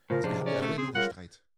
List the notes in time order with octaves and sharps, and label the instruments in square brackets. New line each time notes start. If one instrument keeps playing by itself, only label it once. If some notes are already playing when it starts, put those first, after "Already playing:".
[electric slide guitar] A2 C#3 [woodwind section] F3 A#4
[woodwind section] G#2 C3 [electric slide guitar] F3 C#4 D4
[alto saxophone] C#4 [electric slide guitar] D5
[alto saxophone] A3 [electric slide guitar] C#4
[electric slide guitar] C4 [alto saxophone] G#4
[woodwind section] C#3 F4 A#4 [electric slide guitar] G3 [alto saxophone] F#5